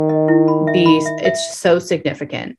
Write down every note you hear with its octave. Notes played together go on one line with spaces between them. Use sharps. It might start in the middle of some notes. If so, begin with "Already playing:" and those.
Already playing: D#3
D#5
E4
B5
E5
B5
E5
E5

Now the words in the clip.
be it's so significant.